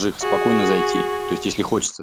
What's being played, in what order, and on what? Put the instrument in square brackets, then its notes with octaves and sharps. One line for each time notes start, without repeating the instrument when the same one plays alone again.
[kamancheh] F#4 G#4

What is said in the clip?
же их спокойно зайти. То есть, если хочется